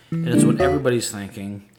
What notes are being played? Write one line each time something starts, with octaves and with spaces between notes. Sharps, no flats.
E3
D3 F3 G#3 A#3 D4 E4
E2 F#4 C#5 F5 D#6 B6